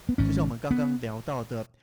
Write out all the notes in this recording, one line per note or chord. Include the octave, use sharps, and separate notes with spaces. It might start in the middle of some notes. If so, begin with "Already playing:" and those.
B3
G#1 G#2 C#4
B3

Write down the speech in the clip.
就像我们刚刚聊到的